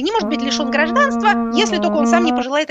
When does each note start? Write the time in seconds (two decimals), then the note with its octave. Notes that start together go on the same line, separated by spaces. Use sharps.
0.20 G#3
0.28 A#3
1.62 A#3
1.69 G#3
1.98 A#3
2.26 B3